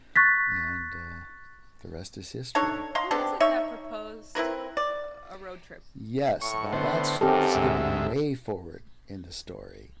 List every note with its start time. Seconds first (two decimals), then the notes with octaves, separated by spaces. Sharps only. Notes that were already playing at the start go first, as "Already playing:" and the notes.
0.16 C#6 F#6 A6 B6
2.55 D4 D#4 A4 C#5
2.95 D#5 F5 A#5 C6
3.11 B3 C4 D4 G4
3.40 D#4 C#5 E5
4.35 C4 E4 A#4 B4
4.77 D5
6.41 A2 C#6
6.72 D3 B3 C5
7.21 F#2 D#3 C4 G4 A4
7.55 D2 G#2 E5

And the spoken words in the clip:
And uh, the rest is history. Who was it that proposed uh, a road trip? Yes, now that's skipping way forward in the story.